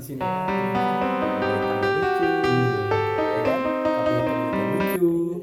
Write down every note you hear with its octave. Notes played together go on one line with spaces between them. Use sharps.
F#3
G3
B3
C4
D#4
G4
G4
G4
F#4
G4
G4
A4
D#4
C4
D#4
D#4
D#4
D#4
C4
G3
G3